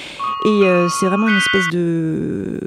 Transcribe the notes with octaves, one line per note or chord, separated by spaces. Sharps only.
C#6 D#6
F6 D#7
F#6 G6 B6 C#7 F7 G7